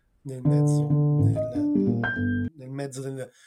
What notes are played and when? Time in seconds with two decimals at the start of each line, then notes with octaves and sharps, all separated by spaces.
0.45 D3
0.90 D3
1.19 A1
1.36 D#5
1.55 D4
1.75 G3
1.87 A#2
2.04 G6
2.16 G1